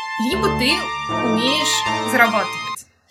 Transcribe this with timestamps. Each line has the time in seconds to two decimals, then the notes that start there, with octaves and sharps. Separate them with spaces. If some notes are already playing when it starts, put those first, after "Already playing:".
Already playing: A5 C6
0.32 D2 D3 A3
0.70 A#5 D6
1.09 A2 F3 A3 D#4
1.47 C6 D#6
1.60 A#5 D6
1.73 A5 C6
1.85 A2 A3 D#4 A#5 D6
2.25 C6 D#6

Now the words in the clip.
либо ты умеешь зарабатывать.